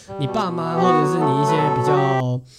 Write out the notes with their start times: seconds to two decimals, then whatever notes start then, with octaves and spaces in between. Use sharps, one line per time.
0.08 G3
0.26 B2
0.46 B2
0.64 B3
0.76 G4
0.83 B3 F#4
1.02 F#3
1.20 A3 A4
1.40 F#3
1.48 B4
1.57 B2 A4
1.77 F#3
1.86 F#4
1.96 G4